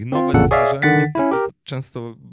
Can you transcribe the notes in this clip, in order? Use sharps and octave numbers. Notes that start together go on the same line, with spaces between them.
C4 F4
A1 F2 A#2 C#3 A4 F#5
G#4 C#5 D5 E5 F5
D3 D#3 F#5 A6 B6
C#4 E4
G4 A#4